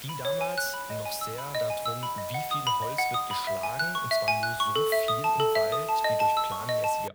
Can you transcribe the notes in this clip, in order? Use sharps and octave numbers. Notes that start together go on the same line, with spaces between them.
B5
C#5
G#5
F#6
B5
D#5
G#5
E6
B5
D#5
G#5
E6
B5
D#5
F#5
D#6
B5
D#5
F#5
D#6
B5
E5
G#5
F#6
C#6
E5
G#5
F#6
C#6
A4
E5
D#6
A5
A4
E5
D#6
A5
D#5
A5
E6
C#6
D#5
A5